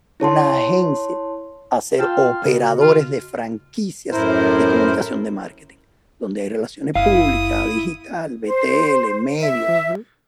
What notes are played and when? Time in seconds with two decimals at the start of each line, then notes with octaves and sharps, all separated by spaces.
0.20 E4 C#5 A5 C6
1.99 F4 F5 G5 A5 E6
2.45 C#3 F#4 D#5
2.81 F4
4.12 F#2 A2 E4 A#4 C5
6.95 F#1 E4 F5 D#6
8.47 C5
9.40 E5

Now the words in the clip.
una agencia a ser operadores de franquicias de comunicación de marketing, donde hay relaciones públicas, digital, BTL, medios